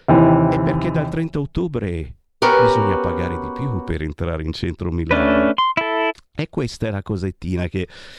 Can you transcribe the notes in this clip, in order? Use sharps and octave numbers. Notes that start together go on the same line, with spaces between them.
D#2 C3 E3
B3 C#4 F#4 G4 A#4 B4
A3 C#4 D4 B4
C6
E4 A4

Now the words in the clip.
È perché dal 30 ottobre bisogna pagare di più per entrare in centro Milano. E questa è la cosettina che